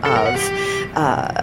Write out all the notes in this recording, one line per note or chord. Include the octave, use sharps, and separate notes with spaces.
A4
A#4
F#5
G4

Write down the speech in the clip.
of uh,